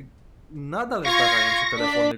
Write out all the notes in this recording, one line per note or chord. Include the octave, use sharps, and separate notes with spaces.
F4 F5 C#6 G#6 A#6
D4 D5 B6